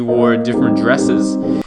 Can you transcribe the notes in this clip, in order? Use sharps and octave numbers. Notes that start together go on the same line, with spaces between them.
A#3 F4 A#4 D#5
G3 C4 D#4 G4
G3 C4 D#4 G4
G3 C4 D#4 G4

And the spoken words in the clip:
wore different dresses.